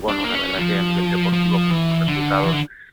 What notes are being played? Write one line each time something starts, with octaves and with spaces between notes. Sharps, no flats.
D4
A#3
C#4
F3
F3
E3
D3
E3
D3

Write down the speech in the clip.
bueno, la verdad que a nivel deportivo pues unos resultados